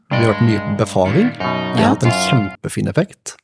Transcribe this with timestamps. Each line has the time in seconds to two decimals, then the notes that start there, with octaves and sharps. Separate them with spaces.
0.11 G2 G#3 D5 D#5
1.06 A#2 D#3
1.40 F#2 B2 D#4
2.05 F#2 F4 F5